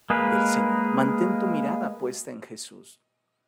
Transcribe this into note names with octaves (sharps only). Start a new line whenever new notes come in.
G#3 A#3 G#4 A#4 B4